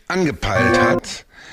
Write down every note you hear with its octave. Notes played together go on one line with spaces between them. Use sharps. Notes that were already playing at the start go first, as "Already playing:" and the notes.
A#2 B3 C#5 D5 G5
F4 C5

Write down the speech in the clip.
angepeilt hat.